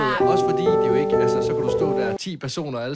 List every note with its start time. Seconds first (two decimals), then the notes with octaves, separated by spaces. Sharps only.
0.20 B2 G4
0.43 B2
0.66 G3 A4
0.89 G3
1.12 B2 A4
1.35 B2
1.43 A4
1.59 G3
1.68 B4
1.73 A4
1.81 G3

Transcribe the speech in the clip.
ja. Også fordi det er jo ikke, altså så kan du stå der 10 personer alle